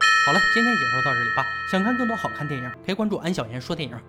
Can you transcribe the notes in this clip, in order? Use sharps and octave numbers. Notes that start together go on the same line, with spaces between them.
E6 A6 A#6 D#7 G7
A#6